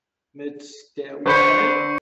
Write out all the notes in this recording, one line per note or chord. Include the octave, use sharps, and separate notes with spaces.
D3 B4 C5 B5 C#6 G6 C#7